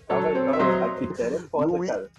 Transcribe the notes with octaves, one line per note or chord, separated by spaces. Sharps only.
F#3 A4 C#5
C4
E5
F#3 C5 D#5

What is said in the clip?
Calma aí, calma aí. A Quitéria é foda, Luiz- cara.